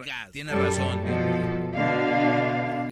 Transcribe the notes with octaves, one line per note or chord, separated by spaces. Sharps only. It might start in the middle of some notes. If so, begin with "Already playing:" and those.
F#2 G3 A4
B2 F3 A4
B2 D3 D4 F5